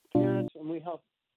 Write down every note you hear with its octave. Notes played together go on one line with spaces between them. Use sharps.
B2 G3 D4 F4